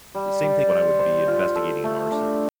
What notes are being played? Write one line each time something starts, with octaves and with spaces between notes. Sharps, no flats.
G3
G3
C5
C5
F4
A4
A3
D4